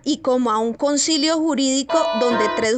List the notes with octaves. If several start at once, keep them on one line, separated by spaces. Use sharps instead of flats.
D4 B4 E5 A#5
D#4 F4 C5